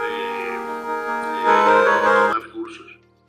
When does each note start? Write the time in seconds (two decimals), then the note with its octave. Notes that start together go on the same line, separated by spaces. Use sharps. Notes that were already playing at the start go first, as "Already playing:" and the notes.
Already playing: G#4 A#4
0.09 A#3
0.29 G4
0.48 A#3
0.68 D#4
0.87 D#4
1.07 A#3
1.26 D#4
1.46 G#3 A4 B4
1.66 D#4 A#4 C5
1.85 G#3 B4 C#5
2.05 G#4 A#4 C5